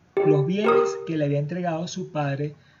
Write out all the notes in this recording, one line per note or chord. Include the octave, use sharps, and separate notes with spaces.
G4
G4 A#4 D#6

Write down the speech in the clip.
los bienes que le había entregado su padre